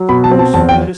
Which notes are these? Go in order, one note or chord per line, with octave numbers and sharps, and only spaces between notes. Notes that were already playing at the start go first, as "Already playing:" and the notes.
Already playing: F#3
B2 B5
A5
C4
A5
E2 A5
G5